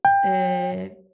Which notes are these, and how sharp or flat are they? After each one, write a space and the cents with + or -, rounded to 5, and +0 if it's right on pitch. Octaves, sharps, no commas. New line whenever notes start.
G5 +20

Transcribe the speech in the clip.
É,